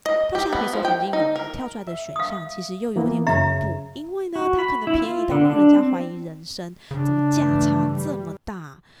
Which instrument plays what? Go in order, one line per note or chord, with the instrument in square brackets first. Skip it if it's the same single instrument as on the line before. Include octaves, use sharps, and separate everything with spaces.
[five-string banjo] D#5
G4
B3
F3
G5
D#4
A#4
[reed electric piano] E5
[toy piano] F5 D#6
[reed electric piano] E3 A#3 B3
[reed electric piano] F#2 C#3 [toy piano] E5 A#5
[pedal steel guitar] F#4
B5
E4
F4
D3
D4
C4
[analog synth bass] C#3 [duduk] D4
[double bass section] G2 E3 A3
G3